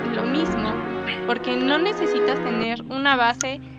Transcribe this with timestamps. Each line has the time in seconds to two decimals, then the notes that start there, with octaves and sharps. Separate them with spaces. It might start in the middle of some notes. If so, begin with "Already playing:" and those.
Already playing: D#3 F#3 A#3 C#4 G#4
0.33 F4
0.86 F#4
1.40 F3 B3 D#4 F#4
1.93 G#4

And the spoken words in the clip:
lo mismo, porque no necesitas tener una base